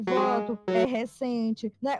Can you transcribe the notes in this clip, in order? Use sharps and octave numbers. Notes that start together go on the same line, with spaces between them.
F#3
G#3
F#3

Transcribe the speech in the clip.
voto é recente, né?